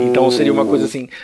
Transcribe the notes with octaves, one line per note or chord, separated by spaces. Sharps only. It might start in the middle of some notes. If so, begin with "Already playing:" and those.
Already playing: B2
A2
G2
A2